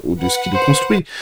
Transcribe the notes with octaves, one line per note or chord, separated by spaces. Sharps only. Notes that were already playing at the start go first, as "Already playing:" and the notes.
B4 F#5
C5